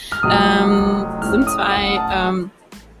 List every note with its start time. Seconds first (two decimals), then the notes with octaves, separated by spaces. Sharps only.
0.12 F6
0.23 F1 F2 C3 F#3 A3 D#6
1.22 A2 A3 C#4 F6
1.47 D#6
1.71 F#5
1.97 A5